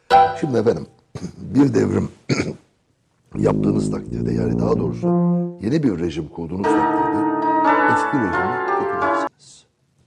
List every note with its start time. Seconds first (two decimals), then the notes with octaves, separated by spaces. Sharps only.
0.11 B4 E5 G5
3.34 G#1
4.08 A#1
5.03 F3
6.64 A2 D3 D#3 D#4
7.42 D#4
7.64 C#4 D4 A4 B4
8.33 F#3 F4
8.68 G4
9.02 C#4 E4